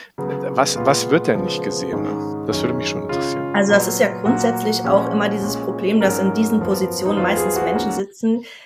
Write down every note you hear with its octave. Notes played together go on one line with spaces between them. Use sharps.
C#3 F#3 B3
A#2 G#3 B3 F4
C#3 F3 G#3 B3
G#2 D#3 G#3 C#4
F#2 D#3 G#3 C#4
C#3 G#3 C#4 F4
A#2 F#3 B3
A#2 F#3 A#3 F#4
A#2 F3 G#3 C#4
A#2 G#3 C#4
G#2 F#3 C#4 A#4
F#2 F3 B3
D#4
F2 F3 B3 F4
G#4
F#4
D#3 A#3 C#4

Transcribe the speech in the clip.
was, was wird denn nicht gesehen? Ne? Das würde mich schon interessieren. Also das ist ja grundsätzlich auch immer dieses Problem, dass in diesen Positionen meistens Menschen sitzen,